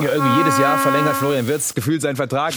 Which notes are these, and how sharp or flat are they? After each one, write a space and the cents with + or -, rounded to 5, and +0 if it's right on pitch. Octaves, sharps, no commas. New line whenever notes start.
C#4 -25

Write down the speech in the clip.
Ja, irgendwie jedes Jahr verlängert Florian Wirz gefühlt seinen Vertrag.